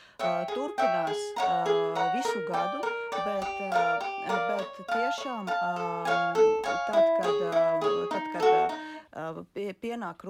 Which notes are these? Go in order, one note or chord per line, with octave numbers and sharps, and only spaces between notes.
C#5 E5 G5
G#4
C#5 E5 G5
G#4
C#5 F#5 A#5
G#4
C#5 F#5 A#5
A#4
D5 G5
A#4
D5 G5
G4
A#4 D5 F5
G4
A#4 D5 F5
C#5
F5 A5
C#5
F5 A5
A4
C#5 F5 G#5
A4
C#5 F5 G#5
E4
G#4 C#5
E4
G#4 C#5
D#4
F#4 A4
D#4